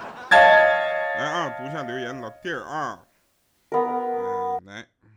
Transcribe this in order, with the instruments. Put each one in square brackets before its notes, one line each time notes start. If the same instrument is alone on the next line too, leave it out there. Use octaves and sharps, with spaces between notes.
[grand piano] C#5 D#5 F5 A5 G#6 A6
[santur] B3 A#4